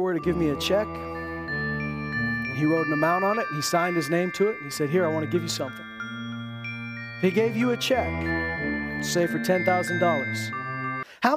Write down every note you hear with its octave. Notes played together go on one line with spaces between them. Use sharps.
D2 D3 D6
E2 E3 D6
D6
A6
D2 D3 A6
D7
A#2 A6
C3 D7
D6
D6
G6
C7
D6
G6
A2 D6
G6
F6
F6
A#2 F6
F6
D7
A#6
C3 D7
F6
E2 E3 C7
A6
D2 D3 A6
A6
A#2 G6
A2 C7
A#2 G6
A2 G6
C3 D6
D6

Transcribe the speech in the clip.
were to give me a check and he wrote an amount on it and he signed his name to it and he said, Here, I want to give you something. If he gave you a check say for $10,000. How